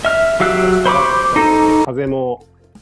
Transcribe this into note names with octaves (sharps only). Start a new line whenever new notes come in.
E5 F6
F#3 G4 F5 E6 F#6
C5 B5 C#6 D6
D#4 A4